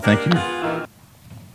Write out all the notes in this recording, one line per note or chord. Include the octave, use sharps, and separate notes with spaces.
A#3 D4 G4 A#4
B3 F4 G#4 F#5
G2 A#2 D#3 E3 E4 F4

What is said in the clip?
thank you